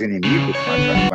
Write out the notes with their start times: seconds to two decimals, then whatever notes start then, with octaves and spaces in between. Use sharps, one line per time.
0.25 E2 C#3
0.55 C2 C#5
0.66 B3
0.78 D3
0.95 G1 F#3 G3 F4 F#5